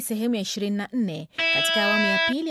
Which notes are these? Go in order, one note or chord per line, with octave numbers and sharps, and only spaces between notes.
E4